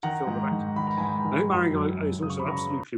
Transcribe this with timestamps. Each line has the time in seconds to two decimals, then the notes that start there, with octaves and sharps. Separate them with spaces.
0.03 D#3 F#5 A#5
0.27 G#2
0.52 G#2
0.76 D#3 B5
0.87 A#5
0.97 G#2 G#5 B5
1.25 D#3
1.49 F#2
1.73 F#2
1.98 F#2
2.22 C#3 D#6
2.30 C#6
2.39 B5
2.46 C#3 A#5 C#6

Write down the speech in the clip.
to fill the vacuum. I think Mariangela is also absolutely